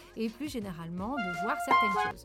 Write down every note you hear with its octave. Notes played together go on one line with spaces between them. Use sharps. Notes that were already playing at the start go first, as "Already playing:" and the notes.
F5
C6
G#4 F#5 G#5